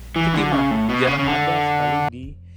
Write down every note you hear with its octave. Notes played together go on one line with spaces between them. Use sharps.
E3
D3
C#3
A2
B2
C#3
C#3
D3